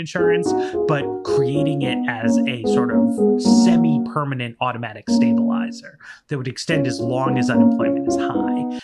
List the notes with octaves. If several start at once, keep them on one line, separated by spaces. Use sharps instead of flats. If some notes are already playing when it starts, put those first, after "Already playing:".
F4 G#4
D#4 F#4
F4 G#4
F#4 A#4
F4 G#4
C#4 F4
B3 D#4
A#3 C#4
G#3 B3
A#3 C#4
G#3 B3
F#3 A#3
A#3 C#4
C#4 F4
C#4 F4
B3 D#4
A#3 C#4
C#4 F4
C#4 F4
B3 D#4